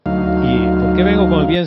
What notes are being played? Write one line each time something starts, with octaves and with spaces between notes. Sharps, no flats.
D2 F#3 D#4 F5